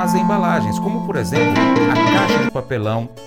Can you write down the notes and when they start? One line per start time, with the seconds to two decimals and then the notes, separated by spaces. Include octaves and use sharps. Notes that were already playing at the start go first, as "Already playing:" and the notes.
Already playing: F3 A3
1.35 A#3 D4
1.56 C4 E4
1.76 A#3 D4
1.95 E4
2.06 D4
2.18 C4
2.29 A#3 D4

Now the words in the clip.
as embalagens, como por exemplo a caixa de papelão